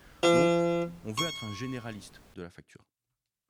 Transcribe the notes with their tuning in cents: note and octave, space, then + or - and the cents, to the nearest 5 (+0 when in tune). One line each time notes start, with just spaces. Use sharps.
F3 -40
C#6 -20